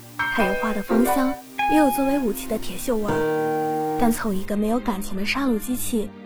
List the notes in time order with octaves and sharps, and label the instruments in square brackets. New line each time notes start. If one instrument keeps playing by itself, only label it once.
[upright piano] A#5 E6 G6 C7 C#7
B4 D#5 G5 C7 D#7 E7
C4 F4 G4 A#4
D5 F#5 B5
[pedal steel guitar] G#5
[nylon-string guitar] D#3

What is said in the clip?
她有花的芳香，也有作为武器的铁锈味儿。但从一个没有感情的杀戮机器，